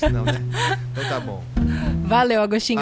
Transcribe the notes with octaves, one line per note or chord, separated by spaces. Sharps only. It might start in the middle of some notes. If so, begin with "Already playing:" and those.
B2
D#2 A#3
E3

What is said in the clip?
Não, né? Então tá bom. Valeu, Agostinho.